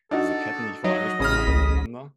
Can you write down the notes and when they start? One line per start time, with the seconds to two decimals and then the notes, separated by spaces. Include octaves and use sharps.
0.11 D4 D#4 F#4 A4
0.84 F#3 D#4 D#5
1.20 A1 C#3 D#6 F6 B6
1.47 C#2 C#3